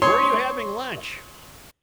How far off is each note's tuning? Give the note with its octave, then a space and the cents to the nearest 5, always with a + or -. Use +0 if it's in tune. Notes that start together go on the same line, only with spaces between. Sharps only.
C#5 +0 C6 +0 D#6 +40